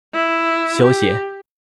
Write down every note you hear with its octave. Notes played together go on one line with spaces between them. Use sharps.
E4
G4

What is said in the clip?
萧贤，